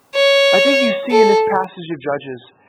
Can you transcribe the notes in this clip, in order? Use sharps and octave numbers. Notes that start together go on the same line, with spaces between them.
C#5
A4